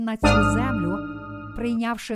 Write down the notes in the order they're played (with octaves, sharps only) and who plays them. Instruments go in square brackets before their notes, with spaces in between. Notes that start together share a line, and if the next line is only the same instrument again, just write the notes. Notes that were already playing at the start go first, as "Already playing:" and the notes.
[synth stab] A1 G#2 D4 D#6 F6